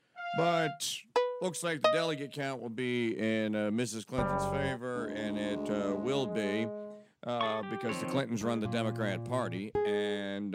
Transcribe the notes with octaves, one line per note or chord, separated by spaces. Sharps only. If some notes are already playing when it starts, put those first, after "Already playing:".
F5
B4
D#5
F#1 G3
D2 G#3
G#4 A4 C#6
G4
D#3 F3 C4 C#5
G#3
A#2
G#4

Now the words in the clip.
but looks like the delegate count will be in uh, Mrs. Clinton's favor, and it uh, will be uh, because the Clintons run the Democrat Party, and